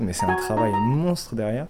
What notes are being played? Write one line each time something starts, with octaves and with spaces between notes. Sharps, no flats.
A#5
F#4 G#5
D#4 A#5
A#5